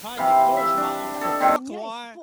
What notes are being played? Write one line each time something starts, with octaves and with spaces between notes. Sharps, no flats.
C3 E3 F5
E5
D4
A4 D#5
G2 D#3 C4